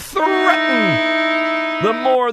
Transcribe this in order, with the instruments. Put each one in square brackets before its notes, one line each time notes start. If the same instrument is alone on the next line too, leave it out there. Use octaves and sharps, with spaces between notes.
[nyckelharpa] D#4 E4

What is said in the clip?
threaten the more